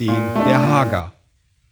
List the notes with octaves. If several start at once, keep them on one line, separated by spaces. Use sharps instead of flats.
A#2
A3 D4
A#2